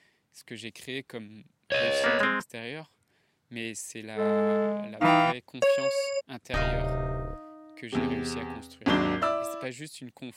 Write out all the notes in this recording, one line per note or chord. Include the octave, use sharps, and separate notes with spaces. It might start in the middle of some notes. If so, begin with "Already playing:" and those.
C#5 D#5
A#3 B3
G#3 C4
G#3 A4
E3 D#4 F5 G5
C#5
D1 C3 D#4 D#5 F5
E2 C3
G#1 D#2 F#3 D4 D6 G7
E4 D5 E6